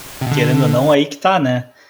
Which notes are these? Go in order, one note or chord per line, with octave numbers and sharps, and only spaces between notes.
C3
B2
D3